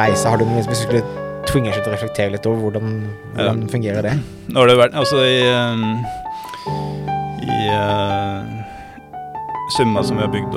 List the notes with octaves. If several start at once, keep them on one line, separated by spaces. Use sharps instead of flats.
D2 D3 G3 C#5
A5
G5
C#5
B4
C#5
C#5
D5
G2 E3 G3
C#5
B5
A5
F#5
A5
B5
D2 D3 G3 A5
G5
G5
A5
A5
G5
F#5
A5
A5
B5
A5
C#2 B2 G3